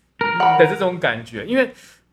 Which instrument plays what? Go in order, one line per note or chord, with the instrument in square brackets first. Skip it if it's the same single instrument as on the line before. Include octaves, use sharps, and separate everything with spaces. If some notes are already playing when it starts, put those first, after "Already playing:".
[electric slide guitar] A#4
[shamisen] F#5 B5